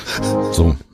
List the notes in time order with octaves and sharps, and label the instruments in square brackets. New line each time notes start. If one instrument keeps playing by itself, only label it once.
[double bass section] G#2 D#3 G#3 C4